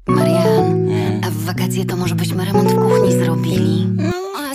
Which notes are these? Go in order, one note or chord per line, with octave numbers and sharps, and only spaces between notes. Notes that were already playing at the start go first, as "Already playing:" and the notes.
B2 F#3 C#6
E5
E5
A4
A2 E3 F#4
A2 F#3
B2 F#3
A2 E3
B2 F#3 G#4
A4
A4
B4
B2 F#3
A2 F#3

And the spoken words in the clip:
Marian, a w wakacje to może byśmy remont w kuchni zrobili? A